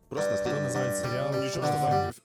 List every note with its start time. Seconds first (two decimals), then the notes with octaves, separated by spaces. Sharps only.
0.17 G2
0.45 G2
0.75 G2
1.04 G3
1.33 G3
1.62 D3
1.91 G3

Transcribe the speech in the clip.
Просто «Наследие Кто называет монстров». сериал Ну, ничего, что там кофе?